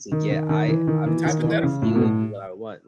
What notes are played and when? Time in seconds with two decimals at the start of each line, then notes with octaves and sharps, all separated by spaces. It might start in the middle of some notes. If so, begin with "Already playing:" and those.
0.12 D#3
0.31 D#3
0.49 D#3
0.68 E3
0.87 D#3
1.06 E3
1.25 D#3
1.44 E3
1.63 C#3
1.82 A2
1.95 B2
2.01 A2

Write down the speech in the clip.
to get. I I'm just more of feeling what I want.